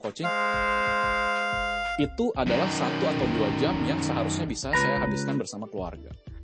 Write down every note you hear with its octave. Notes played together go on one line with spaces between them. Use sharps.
G#3 C5 F5
F#2 D#3
C#2 B4 A#5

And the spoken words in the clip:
coaching, itu adalah satu atau dua jam yang seharusnya bisa saya habiskan bersama keluarga.